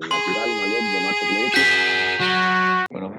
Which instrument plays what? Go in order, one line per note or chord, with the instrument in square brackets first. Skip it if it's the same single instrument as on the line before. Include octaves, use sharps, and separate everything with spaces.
[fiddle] G#4 [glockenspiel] C6
[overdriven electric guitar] F#4 A#4 [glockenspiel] G6 B6
[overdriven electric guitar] F#3 [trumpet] F#4